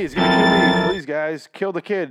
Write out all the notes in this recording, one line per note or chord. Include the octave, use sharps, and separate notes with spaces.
F#2 F3 C4 E4 A4 A#4 A6